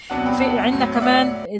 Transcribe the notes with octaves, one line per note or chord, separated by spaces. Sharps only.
E2 C3 F#3 B3 D4 F#5 A5
G5 B5
F#5 A5
A2 F#3 C4
E5
D5 F#5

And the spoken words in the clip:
وفي عندنا كمان